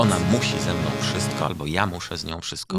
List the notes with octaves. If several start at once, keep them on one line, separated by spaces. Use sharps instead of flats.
A2 C#3 G#3